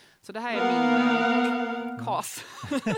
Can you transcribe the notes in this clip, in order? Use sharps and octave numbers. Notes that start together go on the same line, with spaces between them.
A#3 B3 A#4 F5 F#5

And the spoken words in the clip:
Så det här är min eh, kas.